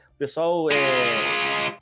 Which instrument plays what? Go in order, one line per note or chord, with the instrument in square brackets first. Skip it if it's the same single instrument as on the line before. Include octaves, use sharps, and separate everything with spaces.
[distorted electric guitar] G#3 F4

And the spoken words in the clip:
O pessoal é,